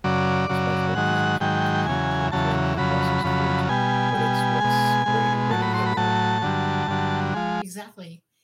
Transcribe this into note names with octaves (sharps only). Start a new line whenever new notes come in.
F#2 C#3 F#3 D5
F#2 C#3 F#3
G#2 D#3 F#3 F#5
G#2 D#3 F#3 G5
E2 C#3 F#3 G#5
E2 C#3 F#3 A5
F2 C#3 F#3 B5
F2 C#3 F#3
B2 G3 G#5
B2 G3
B2 G#3
B2 G#3
A2 F#3 A5
B5
C6
B5
A2 F#3 A5
G2 D3 F#3
G2 D3 F#3
F3 G#3